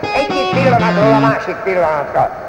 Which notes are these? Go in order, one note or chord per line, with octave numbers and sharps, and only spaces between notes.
G#4
F#4
B2 F3
F3
C#3